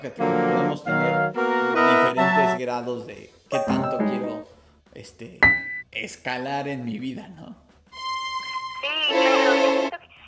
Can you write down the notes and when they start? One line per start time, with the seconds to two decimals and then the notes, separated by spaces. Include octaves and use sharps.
0.19 D3 F3 F#3 A#3
0.86 D#3 F#3 F5
1.35 A#3 B3 F#4 A#4
1.74 B3 E4 A#4 B4 D#5 E5
2.17 F#3 E5 A5
3.52 C#5 D#5 G5
3.67 A#1 G#2 C3
3.84 E6
3.99 G3 G#3 D#4
4.23 D#4
5.43 B6
7.96 C6
9.09 C#4 E4 F4 A4 C5 C#5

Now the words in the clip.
Que, que, podemos tener diferentes grados de qué tanto quiero este, escalar en mi vida, ¿no? Sí, claro, yo siento que,